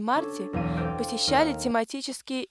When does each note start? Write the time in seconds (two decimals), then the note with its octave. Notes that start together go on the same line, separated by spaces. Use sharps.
0.15 C#4 D4 A4
0.53 B1 E2 F5 D#7
0.76 C4 A4 D5 F5 G6 D7
1.27 D#2 F6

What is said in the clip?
марте посещали тематические